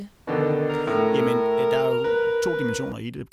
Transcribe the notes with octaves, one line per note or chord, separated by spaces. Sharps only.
B2 D3 D#3 D#4
A#4
A2 A#4
A#4 B4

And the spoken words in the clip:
det? Jamen, øh, der er jo to dimensioner i det.